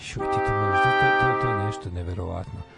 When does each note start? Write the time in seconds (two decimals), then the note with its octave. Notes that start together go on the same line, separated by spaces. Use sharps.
0.19 C4 D#4 G4
0.71 G5